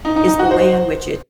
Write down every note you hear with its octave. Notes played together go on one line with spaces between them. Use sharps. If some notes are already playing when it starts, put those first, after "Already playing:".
D#4
D#4
D#4
F#4
C5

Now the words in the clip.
is the way in which it